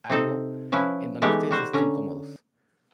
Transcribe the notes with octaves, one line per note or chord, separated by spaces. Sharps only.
C3 C4 D#4 A4
F3 C#4 E4 B4
E3 G#3 A3 B3 D#4 G4
G3 F#4 C5
D3 C#4 A#5